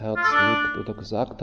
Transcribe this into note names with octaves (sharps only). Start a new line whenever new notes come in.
F4
A4
D4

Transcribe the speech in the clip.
Herz legt oder gesagt